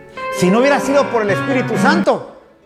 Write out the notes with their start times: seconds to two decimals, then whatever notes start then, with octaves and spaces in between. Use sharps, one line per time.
0.17 C5
0.36 G3
0.83 C4 A#4
1.29 C3 C#4
1.50 F#3 B3
1.73 G3 A3 C#4 A#4